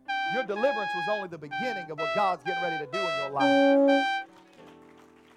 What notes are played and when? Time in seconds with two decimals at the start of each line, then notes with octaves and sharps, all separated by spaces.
0.09 G5
0.56 G#5
1.51 G5
1.98 E5
2.46 G5
2.93 E5
3.40 C#4 G5
3.88 G5